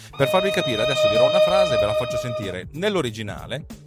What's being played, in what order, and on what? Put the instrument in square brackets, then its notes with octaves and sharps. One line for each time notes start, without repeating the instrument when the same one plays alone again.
[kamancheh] D#5 D#6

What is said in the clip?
Per farvi capire, adesso dirò una frase e ve la faccio sentire nell'originale,